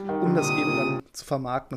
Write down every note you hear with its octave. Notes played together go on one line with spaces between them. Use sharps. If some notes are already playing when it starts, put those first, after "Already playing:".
Already playing: G3
D#3
D3
C3
A#2 D#6
C3
A#2
C3